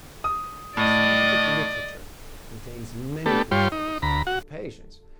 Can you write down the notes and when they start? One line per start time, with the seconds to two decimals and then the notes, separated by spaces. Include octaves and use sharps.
0.24 D#6
0.77 A2 D5 D#5 D#6
3.26 A3 B3 D4 G4 A4
3.51 G2 G3 F4 C#5 G5 C6
3.72 D#4
4.02 D2 A#5 B5
4.27 F#4 F#5